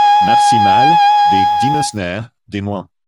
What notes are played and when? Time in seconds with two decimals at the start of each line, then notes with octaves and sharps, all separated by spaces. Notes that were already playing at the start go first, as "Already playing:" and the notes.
Already playing: G#5
0.30 G#5